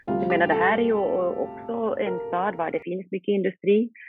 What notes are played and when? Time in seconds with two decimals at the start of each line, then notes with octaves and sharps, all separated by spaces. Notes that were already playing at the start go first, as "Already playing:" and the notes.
0.07 D2 C3 G3 F4
0.30 G4
0.51 A4
2.06 A#4